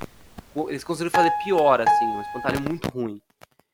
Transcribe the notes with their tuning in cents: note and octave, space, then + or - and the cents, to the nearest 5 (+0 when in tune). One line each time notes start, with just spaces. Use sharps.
G#5 +5
G#5 +0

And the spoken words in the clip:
Eles conseguiram fazer pior, assim. Um espantalho muito ruim.